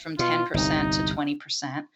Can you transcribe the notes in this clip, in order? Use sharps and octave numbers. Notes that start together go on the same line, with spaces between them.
B2 F4
G1 C2 D#4